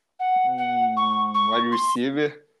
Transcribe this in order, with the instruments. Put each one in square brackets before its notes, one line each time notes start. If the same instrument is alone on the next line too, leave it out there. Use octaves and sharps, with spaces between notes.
[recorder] F#5
F#5
C#6
C#6
C6